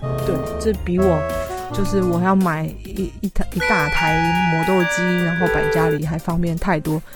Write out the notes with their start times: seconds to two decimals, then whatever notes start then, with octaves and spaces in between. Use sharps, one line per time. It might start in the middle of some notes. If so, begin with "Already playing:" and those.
0.03 E2 C3 A3 D#5
0.53 D2
0.98 E2 C#5 E5
1.49 F#4
1.70 A#2 D4
3.60 B4 A5 F#6 B6 D7
3.96 G#5 A#5 F7
4.80 D5 G#6
5.40 G4 A4 B4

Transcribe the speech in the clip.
对，这比我就是我要买一一台一大台磨豆机，然后摆家里还方便太多。